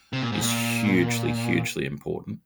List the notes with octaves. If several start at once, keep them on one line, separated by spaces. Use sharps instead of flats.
C3
A#2
G#2
A#2